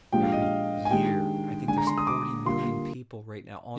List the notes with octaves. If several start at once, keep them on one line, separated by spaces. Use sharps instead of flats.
A#2 F3 G#3 D4 G4 G5
F5
D#5
F5
G#5
D#3 G#3 D4 G4 G5
D3 G#3 D4 G#5
A#5
C6
D#6
D6
D3 G3 A#3 F4 C6